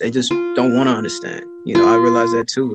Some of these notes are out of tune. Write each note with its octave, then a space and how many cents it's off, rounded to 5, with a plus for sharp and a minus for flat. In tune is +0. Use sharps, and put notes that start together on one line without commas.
F4 -10
F4 -25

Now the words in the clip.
They just don't want to understand. You know, I realize that too.